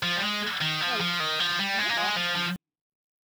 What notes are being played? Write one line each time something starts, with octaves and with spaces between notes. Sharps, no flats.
F3
G3
G#3
D#3
F3
F3
D#3
F3
G3
G#3
A#3
G#3
F3
F3